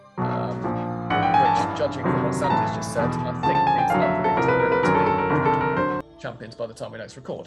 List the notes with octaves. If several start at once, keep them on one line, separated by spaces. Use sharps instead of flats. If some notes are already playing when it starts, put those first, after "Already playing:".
B1 B2 F#3
A#1 A#2 F3
A#1 G#2 E3 F#5
G5
G#5
A5
A1 G2 E3
G1 F2 C3 D#3 F#3
A#5
B1 A2 E3 A5
F1 E2 B2
D2 C#3 F3 A5
A5
G#5
G5
F#1 F2 D3 F#3 F5
E5
A4
C2 C3 F3 A#4
B4
A#4
B4
G1 F#2 D#3 F#3 A#4
A4
A4
A#4
G1 F2 C3 D#3 A#4
A4
A#4
D3 F#3 C5